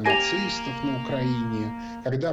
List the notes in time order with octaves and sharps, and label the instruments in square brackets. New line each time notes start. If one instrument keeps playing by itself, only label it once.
[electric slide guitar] A#3 [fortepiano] G4 G#5 [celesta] A#6 F7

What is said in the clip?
нацистов на Украине, когда